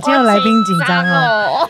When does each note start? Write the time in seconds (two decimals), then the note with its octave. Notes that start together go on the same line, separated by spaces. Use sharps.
0.06 E6
0.79 F#6
0.95 F#6
1.03 G#6
1.26 F#6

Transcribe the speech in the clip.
今天有来宾紧张哦。